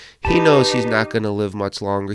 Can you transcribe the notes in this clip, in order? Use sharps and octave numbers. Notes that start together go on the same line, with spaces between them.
D#4 G4 B4 A5